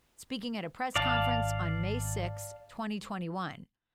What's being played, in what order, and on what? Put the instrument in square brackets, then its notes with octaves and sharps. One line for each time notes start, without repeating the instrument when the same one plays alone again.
[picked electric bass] G#1 [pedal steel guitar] D5 F5 A5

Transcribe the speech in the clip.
speaking at a press conference on May 6, 2021.